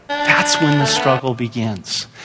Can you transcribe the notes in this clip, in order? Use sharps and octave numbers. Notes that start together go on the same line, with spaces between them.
D4
A3
B3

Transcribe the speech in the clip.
that's when the struggle begins.